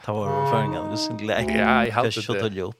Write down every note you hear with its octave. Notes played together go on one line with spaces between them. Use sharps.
C#3
D#4
D2